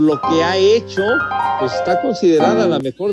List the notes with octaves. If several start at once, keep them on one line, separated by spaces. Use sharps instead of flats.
D#6
G2 G3 C4 G5 C6
G6
F6
D#6
G5 C6
A#5
G5 C6
D#5 G5
C5 F5
C5 F5
A#2 F3 C4 D#5 G5